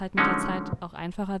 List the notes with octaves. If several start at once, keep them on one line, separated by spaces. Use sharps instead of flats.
D3 F3 F#3 G#3 C#4 D#4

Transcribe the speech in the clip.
halt mit der Zeit auch einfacher